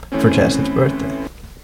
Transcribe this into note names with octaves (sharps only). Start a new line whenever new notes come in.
A2 E3 C4 C#4